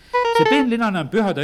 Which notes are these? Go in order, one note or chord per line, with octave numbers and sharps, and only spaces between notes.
B4
A#4
A#4
A4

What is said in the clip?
see peenlinane on pühade